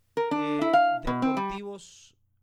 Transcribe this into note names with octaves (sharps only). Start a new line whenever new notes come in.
A#4
D4
E4
F5
B2
C4
G3